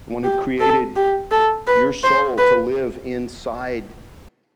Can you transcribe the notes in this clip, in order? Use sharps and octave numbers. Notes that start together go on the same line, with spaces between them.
G4
A4
G4
A4
B4
C5
B4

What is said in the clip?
The one who created your soul to live inside